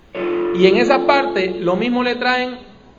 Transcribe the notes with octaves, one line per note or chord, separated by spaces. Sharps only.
F4 G4 A4 C#5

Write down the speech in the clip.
Y en esa parte lo mismo le traen